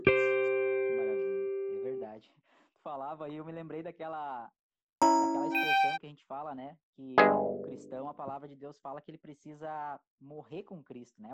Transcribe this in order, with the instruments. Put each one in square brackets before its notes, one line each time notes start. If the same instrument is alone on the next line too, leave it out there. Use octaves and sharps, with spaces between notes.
[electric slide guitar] G4 C5
[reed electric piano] C#4 E4 [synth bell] A#5
[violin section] G5 [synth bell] D#7
[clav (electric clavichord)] G1 G2 G#3 G#4 E5